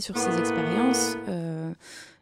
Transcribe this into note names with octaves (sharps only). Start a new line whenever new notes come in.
A2 A#3 B3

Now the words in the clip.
sur ces expériences euh,